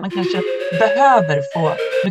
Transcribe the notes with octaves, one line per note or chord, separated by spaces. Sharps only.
F4
F#4
G#4
C5
C#5
C#5
D#5
C5
A#4
C5